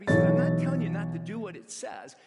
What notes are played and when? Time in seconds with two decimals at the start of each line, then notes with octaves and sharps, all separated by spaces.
0.07 B1 E3 A4 C#5 A6